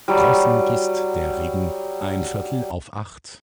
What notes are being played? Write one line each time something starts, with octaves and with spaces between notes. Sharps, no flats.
F#3 G3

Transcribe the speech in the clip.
draußen gießt der Regen, ein Viertel auf acht,